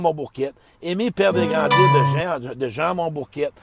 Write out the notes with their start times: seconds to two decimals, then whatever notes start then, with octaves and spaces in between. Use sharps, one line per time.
1.31 G#2 B3 B4
1.71 C#3 D5 B5 D6